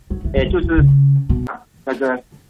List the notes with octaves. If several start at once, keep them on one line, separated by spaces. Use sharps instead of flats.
F#3
E3
E3
E3
E3
C#3
B2